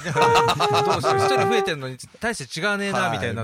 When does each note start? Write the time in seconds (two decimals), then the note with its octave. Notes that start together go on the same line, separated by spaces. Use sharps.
0.16 A#4
0.61 G#4
1.05 G4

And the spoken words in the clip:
どうしよう。一人増えてんのに、大して違わねえな、みたいな。